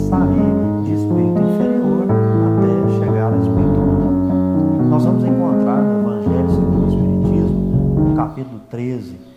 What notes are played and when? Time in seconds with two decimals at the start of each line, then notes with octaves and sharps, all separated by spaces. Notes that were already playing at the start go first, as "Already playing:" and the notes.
Already playing: G1
0.13 F#2
0.38 G#3
0.63 G#2
0.87 G#2
1.10 F3
1.35 G#3
1.60 B3
1.84 G3
2.09 A2
2.34 E3
2.57 G3
2.83 A2
3.08 A2
3.31 F#2
3.57 G1
3.81 F#2
4.05 F#2
4.30 F#2
4.54 D#3
4.79 B2
5.03 G#3
5.27 C4
5.52 G#3
5.76 G#3
6.02 G#3
6.26 F2
6.50 F#1
6.74 F#1
6.99 F#1
7.24 F#1
7.48 F#1
7.73 C#2
7.97 D#3